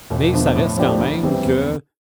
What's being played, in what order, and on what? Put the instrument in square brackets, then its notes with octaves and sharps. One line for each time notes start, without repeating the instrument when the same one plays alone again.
[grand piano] E1
E2 D3 F3 B3
A2
F3 A3 D4 G4
D2
C3 E3 G3 C4
E2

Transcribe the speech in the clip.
Mais ça reste quand même que